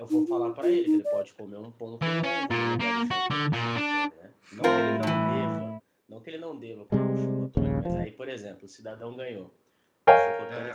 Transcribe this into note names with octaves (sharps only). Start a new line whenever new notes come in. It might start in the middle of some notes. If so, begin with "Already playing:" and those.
D#4
F4
F4
D#4
D5
E3
C#4
A#2
A#3
F#4
D3
A#2
D4
A2 C4 E4 F4 A#4
G2 E3
C3 G3 G#3
D#1 A#1 D#2 C#3
E1 F3
A#4 C#5 F5 G5 G#5